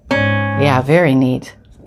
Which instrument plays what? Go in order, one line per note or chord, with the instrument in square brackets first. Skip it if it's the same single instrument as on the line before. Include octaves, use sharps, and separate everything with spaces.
[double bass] G#2 [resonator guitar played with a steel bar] C#4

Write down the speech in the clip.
yeah, very neat.